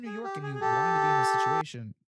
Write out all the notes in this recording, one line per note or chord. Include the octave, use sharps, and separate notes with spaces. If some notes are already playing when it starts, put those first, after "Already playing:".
G#4
G4
G#4
G#4
G4 A4